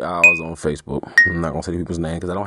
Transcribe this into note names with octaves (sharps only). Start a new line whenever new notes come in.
D#7
A#6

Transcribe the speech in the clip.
I was on Facebook. I'm not going to say people's name because I don't